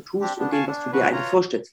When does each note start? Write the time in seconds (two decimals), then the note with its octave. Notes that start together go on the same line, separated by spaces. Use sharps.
0.21 C4 D4 G4
0.39 B3 D4
0.52 F5 G#5 A5 C#6
0.66 D4
0.93 E3 F#3 F#4 B4
1.13 F4 C#5 A#5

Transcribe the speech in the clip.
tust und dem, was du dir eigentlich vorstellst,